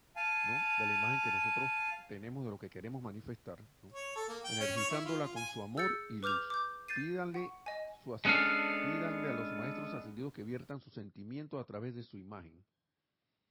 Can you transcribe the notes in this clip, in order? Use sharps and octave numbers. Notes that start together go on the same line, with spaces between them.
F5 G#5 A5
C#5
A4
A#3
G5
C#4
C#5
E4
F4
F4
G#5
G#4 E6 G6 A6 C#7
B4 D6 F6 G6 F7
D6 G6
G6 A6 C7 D#7
F#5 C#6
D#5 G#5
G#3 B3 C#4 D4 A4 F5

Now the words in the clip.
¿no? De la imagen que nosotros tenemos de lo que queremos manifestar. Energizándola con su amor y luz. Pídanle, pídanle a los maestros ascendidos que viertan su sentimiento a través de su imagen.